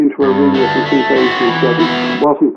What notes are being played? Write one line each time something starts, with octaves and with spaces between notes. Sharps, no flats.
G2
D3 A3
A3
C4 F#4
E3
B3 F#4 B4 E5